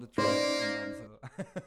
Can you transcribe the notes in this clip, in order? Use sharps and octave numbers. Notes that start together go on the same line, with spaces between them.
A#3 C#4 D#4 C5 D5